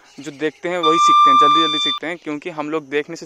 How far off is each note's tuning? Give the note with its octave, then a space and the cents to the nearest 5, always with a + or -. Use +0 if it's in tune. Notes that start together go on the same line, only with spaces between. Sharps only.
D6 +15